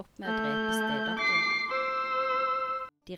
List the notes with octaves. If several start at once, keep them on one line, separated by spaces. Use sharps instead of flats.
A3 G6
D6 C7
C5 E6